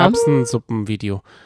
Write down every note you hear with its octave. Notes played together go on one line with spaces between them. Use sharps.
A#4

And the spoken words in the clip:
Erbsensuppenvideo